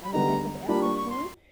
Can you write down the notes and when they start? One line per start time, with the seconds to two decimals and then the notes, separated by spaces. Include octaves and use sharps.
0.05 B5
0.13 D3 G3 B3 D#4 G#4 A#5
0.68 G3 A#3 D4 F4 B5
0.82 C#6
0.96 C#6
1.10 C6